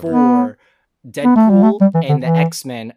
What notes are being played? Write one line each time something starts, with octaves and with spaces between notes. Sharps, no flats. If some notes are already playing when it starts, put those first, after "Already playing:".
B3
B3
A3
G3
A3
G3
E3
D3
E3